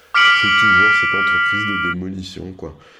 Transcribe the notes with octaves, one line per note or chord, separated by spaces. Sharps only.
D6 F6 B6 C#7 D7 F#7